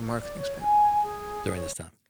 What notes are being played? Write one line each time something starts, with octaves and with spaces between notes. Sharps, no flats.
D5
C#5
G#5
G#4
C#5